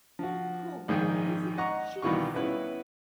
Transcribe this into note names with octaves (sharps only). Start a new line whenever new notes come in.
F3 F#4
A#1 G#2 D#3 G#4 G5
D#5 F#5 A#5 C#6
C2 B2 D#3 E3 F4 C#6
B3 C#4 E4 B4